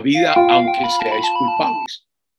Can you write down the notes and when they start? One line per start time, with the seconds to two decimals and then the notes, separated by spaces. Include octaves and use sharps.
0.14 F5
0.35 F4 G5
0.51 F5
0.68 G5
0.84 B5
1.00 A5
1.12 B5
1.24 A5
1.36 B5
1.48 A5
1.63 A5